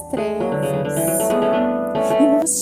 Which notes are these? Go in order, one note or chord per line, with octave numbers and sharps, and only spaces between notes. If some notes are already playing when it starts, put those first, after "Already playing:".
G#3
F#3
D3
C#3
D3
D3
E3
F#3
A3
G#3 B3
A3 C#4
B3 D4
A3 C#4
A3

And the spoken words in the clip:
trevas. E nós